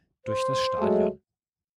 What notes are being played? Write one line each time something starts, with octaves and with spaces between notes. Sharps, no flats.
C5
F#3 G#3 A3